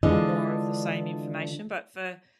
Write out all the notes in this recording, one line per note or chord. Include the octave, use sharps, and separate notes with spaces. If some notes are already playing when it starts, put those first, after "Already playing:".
D3 E3 G#3 D4 F4 D#5